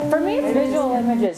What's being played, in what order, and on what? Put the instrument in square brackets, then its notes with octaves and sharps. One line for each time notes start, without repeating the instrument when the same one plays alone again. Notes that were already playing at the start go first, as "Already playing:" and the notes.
Already playing: [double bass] D4
C4
A#3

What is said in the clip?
For me, it's Maybe just visual images.